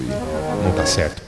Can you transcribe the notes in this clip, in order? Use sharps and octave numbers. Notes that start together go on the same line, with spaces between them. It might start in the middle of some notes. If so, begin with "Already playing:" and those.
G#3
D#2 B3
D#3 G#3
G#2 B3
D#3 C#4
F#2 C#5
D#3